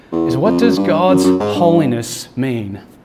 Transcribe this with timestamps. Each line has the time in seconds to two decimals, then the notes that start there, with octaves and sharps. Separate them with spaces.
0.12 E2
0.45 F2
0.60 F#2
0.76 G2
1.08 F#2
1.24 F#2
1.40 G#2
1.55 G2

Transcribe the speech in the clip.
is what does God's holiness mean